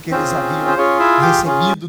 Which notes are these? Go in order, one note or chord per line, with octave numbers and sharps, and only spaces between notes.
C4 C#4 F4 G#4 C5
C5
C#4 F4 G#4 C#5
E4 E5
G4 G5
C#4 F4 G#4